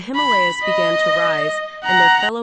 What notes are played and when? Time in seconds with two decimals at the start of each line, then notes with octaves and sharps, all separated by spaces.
0.15 B5
0.64 D#5
1.84 F#5 A#5